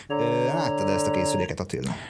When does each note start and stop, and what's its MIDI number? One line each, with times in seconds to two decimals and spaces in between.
0.10 1.48 50
0.10 1.43 73
0.10 1.43 82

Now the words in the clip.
Láttad ezt a készüléket, Attila?